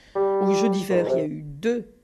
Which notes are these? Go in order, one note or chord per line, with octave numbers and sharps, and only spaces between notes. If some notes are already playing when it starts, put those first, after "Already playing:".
G3
A#2
G#2
C3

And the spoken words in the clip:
Au jeu d'hiver, il y a eu deux